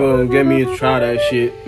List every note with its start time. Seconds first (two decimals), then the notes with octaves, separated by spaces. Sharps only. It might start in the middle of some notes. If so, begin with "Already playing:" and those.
0.10 B4
0.28 F#4
0.44 E4
0.62 F#4
0.80 A4
0.98 D5
1.15 D5